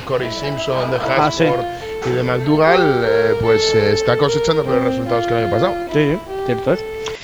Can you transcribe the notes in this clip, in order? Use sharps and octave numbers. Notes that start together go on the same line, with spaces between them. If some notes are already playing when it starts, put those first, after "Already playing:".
E4
E4
F4
A4
G4
A#4
A4
A#4
C4
F4
E4
G4
A4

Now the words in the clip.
Corey Simpson, de ah, Hasport y de McDougall, eh, pues está cosechando peores resultados que el año pasado. Sí, cierto es.